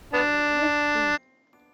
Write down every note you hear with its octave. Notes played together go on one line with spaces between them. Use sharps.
B3 D4